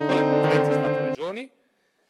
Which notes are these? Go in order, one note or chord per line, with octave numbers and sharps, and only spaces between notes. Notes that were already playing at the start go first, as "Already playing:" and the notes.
Already playing: D3 D#4 D#5
C4 C5
D4
D#3 D#4
C4 C5
C4 C5
C4 C5